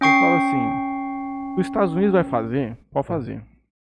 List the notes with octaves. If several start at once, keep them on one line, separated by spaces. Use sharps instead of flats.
C#4 G5 C#6 C7